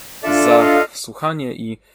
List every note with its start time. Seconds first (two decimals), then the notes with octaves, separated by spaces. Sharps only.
0.23 D4 F4 A4 D5 E5
0.60 D#5 F5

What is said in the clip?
za słuchanie i